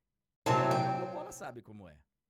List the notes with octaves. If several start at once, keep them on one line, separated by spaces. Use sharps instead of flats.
E2 C3 F#3 C4 A5
G5